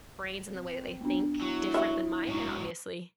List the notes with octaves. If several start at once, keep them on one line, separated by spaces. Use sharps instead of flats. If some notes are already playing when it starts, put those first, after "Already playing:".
C4
B3 D4
F#3 E4
E5
G#2 F#3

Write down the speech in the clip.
brains and the way that they think different than mine. And obviously,